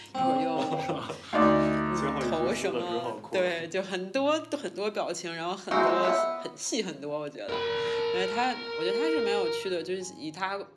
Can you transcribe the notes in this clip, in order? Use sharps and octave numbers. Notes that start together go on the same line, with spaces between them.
C4
D2 D#4 D5
G#3 C4 D#4 E4 F#4
G#3 C4
B3 E5
A#4 B5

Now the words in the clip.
一会儿又什么嗯头什么，对，就很多很多表情，然后很多很细很多，我觉得，因为，他我觉得他是蛮有趣的，就是以他